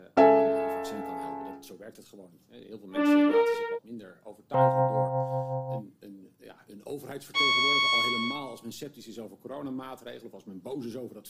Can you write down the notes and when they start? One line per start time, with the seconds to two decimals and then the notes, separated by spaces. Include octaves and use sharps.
0.17 C#2 A4 E5 G#5
2.97 D4
3.32 A#4
4.54 C3 C5 F5 G5 A#5
7.35 C#6